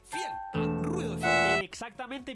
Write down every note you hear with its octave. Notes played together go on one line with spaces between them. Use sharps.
G5 A5 C7
E1 A3 E7
A#2 E5 F#5